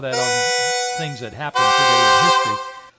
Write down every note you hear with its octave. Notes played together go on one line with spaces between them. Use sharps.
B4 F#5
G4 C5 F#5